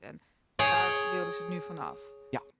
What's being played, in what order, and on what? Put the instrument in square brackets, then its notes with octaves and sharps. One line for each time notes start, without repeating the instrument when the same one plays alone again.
[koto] G#4 C#5 G5